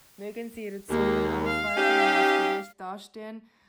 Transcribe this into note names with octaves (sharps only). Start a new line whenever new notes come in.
D#2 G#3 A#3
F5
C#4 D#4 G4